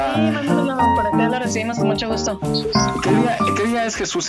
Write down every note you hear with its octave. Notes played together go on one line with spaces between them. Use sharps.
A2
F3 A#3
F2 A#5
D#3 A3
G2
D3 G3
D#2
D3 A3
C2 C6
C3 D#3 A3
G2 D6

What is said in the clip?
sí, mándamelo, por acá lo recibimos con mucho gusto. ¿Qué día, ¿Qué día es Jesús?